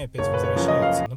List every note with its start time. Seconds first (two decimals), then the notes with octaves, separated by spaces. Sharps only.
0.18 F#1 C#5
0.34 B4
0.43 C#5
0.56 F#2 F3
0.68 D#5
0.82 F5